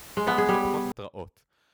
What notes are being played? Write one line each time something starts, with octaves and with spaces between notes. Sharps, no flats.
G#3
B3
G#4
G3